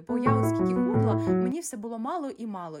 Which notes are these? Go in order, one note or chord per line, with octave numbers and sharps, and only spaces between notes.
B3
A2 C#6
E4
F#3
B3
A2
E4
F#3